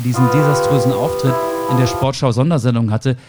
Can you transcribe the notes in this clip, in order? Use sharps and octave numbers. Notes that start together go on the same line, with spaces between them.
B3 F4
G4 B4
E4
F3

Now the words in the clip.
diesen desaströsen Auftritt in der Sportschau-Sondersendung hatte.